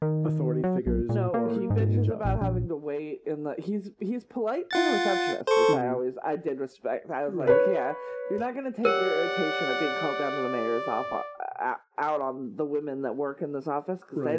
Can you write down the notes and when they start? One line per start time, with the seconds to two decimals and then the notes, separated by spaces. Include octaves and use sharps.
0.02 D#3
0.64 F#3
0.86 B1
1.09 A#2
1.34 A#3
1.70 G#2
2.25 A#1
2.41 A#1
4.71 F4 F#5 A6
5.47 A4 C5 C#6
7.47 B4 C#5
8.85 G4 A#4 C#5 D5 F#5